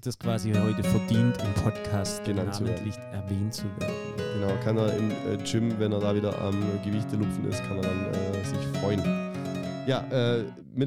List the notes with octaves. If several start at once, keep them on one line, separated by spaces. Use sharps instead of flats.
F#3
F#3 D#5
F#3 C#5
F#3 B4
E5
G#3 D#5
G#3
G#3
B2
B2 D#5
B2
G#3
G#3
D#5
G#3 C#5
G#3 B4
B2
G#3
E5
D#5
C#3 C#5
F#3
A#2
G#3
B2 D#5
D#5
F#3 E5
C#3
F#3
B2 D#5
G#3 D#5
G#3 E5
D#5
C#3
C#5
F#3 E5
E5
F#3 D#5
C#3
E5
D#5
C#3 E5
B2
F#3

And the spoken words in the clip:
das quasi heute verdient, im Podcast Genannt zu namentlich erwähnt zu werden. Ja. Genau, kann er im äh, Gym, wenn er da wieder am Gewichte lupfen ist, kann er dann äh, sich freuen. Ja, äh, mit